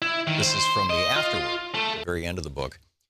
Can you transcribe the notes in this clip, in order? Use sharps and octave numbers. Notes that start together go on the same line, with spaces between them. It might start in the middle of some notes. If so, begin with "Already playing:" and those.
E4
D#3
C5
D#5
F4
A3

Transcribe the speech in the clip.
This is from the afterword at the very end of the book.